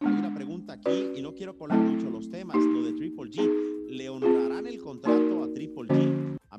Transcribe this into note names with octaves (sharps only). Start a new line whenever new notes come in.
G#3 B3 D4
C#4 F#4 B4 D5
F#3 A3 C4 E4 A4
A#3 D#4 G4
B3 D#4 G#4
C4 F4 G#4
A#3 D#4 F#4 A#4 D5
D3 F3 A#3 C#4 F#4